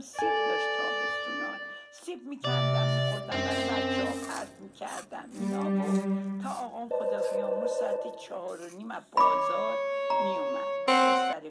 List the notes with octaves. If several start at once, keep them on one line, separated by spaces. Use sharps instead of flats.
A4 D5 G#5
C3 D5
F#2 C4
G3
B4 C5 D5 D#5 A5
C#5 B5 D6
A#5
C4 F#5